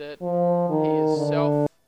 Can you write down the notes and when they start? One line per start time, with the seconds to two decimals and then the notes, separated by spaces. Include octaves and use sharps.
0.22 F3
0.70 D#3
1.16 D3